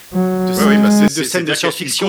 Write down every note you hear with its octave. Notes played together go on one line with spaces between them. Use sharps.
F#3
G#3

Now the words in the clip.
de, Ouais, de- bah, de- science-fiction.